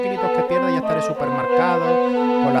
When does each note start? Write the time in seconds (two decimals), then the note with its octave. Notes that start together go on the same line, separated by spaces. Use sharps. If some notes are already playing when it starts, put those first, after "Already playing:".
Already playing: B3
0.17 A4
0.49 C4 C5
0.82 A3 D#5
1.15 B3 C5
1.49 B3
1.82 B3
2.15 A4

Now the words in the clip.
kilitos que pierda ya estaré supermarcado, con las